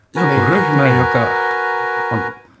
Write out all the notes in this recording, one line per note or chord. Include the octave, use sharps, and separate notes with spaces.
F#4 A#4 B4 G#5 A#5